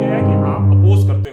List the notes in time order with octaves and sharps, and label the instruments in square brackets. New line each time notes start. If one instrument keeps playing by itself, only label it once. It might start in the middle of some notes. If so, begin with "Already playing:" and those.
Already playing: [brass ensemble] C3 D#3 G#3 C4
[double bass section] G2
G2